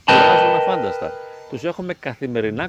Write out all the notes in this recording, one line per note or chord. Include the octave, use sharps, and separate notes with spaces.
A#4 B4 D#5 G5 A5 B5